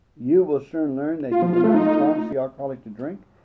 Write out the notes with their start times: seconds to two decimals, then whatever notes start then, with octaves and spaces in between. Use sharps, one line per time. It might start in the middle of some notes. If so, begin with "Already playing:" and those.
1.31 F4
1.42 F3
1.53 F4
1.64 A3
1.75 D#4